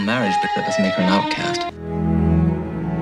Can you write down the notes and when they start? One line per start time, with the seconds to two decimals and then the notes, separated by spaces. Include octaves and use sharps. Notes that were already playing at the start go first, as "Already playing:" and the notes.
0.19 G#4
0.65 E5
0.99 D#4
1.36 F4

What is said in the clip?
marriage, but that doesn't make her an outcast.